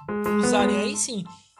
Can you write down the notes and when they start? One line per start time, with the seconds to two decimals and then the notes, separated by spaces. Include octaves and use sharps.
0.09 G#3
0.26 G#3
0.43 B3
0.59 G#3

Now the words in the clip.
usarem aí sim,